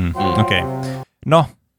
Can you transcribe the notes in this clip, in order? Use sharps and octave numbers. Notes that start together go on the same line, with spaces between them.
F#3 F4 F#4 C5 G5 C6
C3